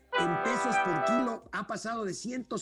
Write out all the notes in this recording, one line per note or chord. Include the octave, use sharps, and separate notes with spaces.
G3 B3 E4 G4 B4
C5
G5
E5